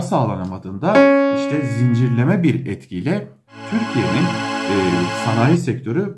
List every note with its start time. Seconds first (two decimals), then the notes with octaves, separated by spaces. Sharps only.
0.95 C#4
3.47 A2 C#4 G#5 C6 F#6 E7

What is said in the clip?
sağlanamadığında işte zincirleme bir etkiyle Türkiye'nin e, sanayi sektörü